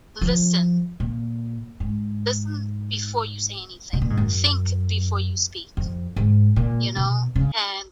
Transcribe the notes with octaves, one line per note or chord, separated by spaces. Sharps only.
F3
A#2
G#2
B2
A#2
G#2
F#2
F2
G#2
A#2
B2
C#3